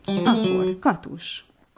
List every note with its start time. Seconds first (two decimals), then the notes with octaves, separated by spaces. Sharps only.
0.08 G3
0.17 F3
0.26 A#3
0.35 A3
0.44 F#3